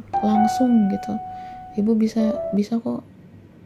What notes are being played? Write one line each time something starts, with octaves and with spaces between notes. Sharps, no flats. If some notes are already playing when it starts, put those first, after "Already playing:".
G5
F#5
D5
E5